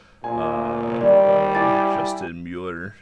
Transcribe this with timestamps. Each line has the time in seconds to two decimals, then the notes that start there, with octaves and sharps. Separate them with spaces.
0.24 A#2 G#5
1.01 D#3 G3 D5
1.55 E4 G#5 D6 A6